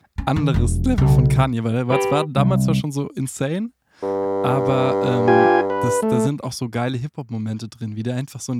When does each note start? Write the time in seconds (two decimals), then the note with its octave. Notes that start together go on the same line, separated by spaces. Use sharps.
0.18 C#4
0.36 D#3
0.54 E1 F3
0.98 B1 C#3
1.90 G4 B4
2.37 C2
4.03 G2
5.28 F4 G4 G#5
5.70 B4
6.02 A3